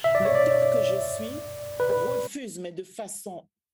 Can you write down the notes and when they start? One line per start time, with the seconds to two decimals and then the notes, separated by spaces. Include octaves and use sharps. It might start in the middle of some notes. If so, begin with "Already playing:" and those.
0.04 E5
0.15 D5
0.25 C#5
0.35 D5
1.80 B4